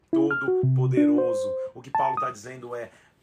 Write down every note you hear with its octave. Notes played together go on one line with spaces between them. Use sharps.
E4
F6
F#4
C3
D4
C5
A5
D#6